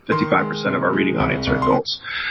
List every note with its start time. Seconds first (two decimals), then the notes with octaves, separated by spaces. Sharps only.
0.12 D#3 C6
0.39 G#3
0.65 C3
0.93 G#3
1.20 C2
1.47 C2
1.62 C6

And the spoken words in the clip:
55% of our reading audience are adults.